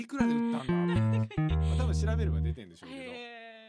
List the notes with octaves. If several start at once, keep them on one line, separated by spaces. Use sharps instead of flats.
A#3
F3
A2
D#3
D#2